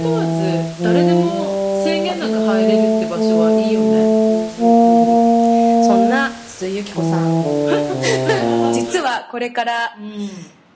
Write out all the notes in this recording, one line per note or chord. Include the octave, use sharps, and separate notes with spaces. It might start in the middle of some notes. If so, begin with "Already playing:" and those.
Already playing: E3
F3
G3
A3
A3
A3
A#3
A#3
E3
D3
C3
A#2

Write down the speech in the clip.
問わず誰でも制限なく入れるって場所はいいよね、そんな鈴井由紀子さん。実はこれからうん。